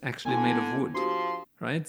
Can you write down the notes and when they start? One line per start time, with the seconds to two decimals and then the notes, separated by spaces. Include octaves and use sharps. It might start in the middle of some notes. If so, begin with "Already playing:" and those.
0.25 D3 A#3 B3 E4 G#5
0.94 F3 D4 F#4 G4 C6